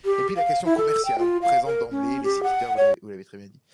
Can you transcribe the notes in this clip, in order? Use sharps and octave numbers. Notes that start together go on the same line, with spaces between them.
G4
F5
E4
A4
G5
F4
F5
A#4
C#4
G4
F#5
C#5